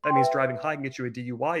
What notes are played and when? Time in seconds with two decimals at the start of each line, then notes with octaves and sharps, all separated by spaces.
0.04 C6
0.10 G5
0.16 B4
0.23 E5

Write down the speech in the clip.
That means driving high can get you a DUI.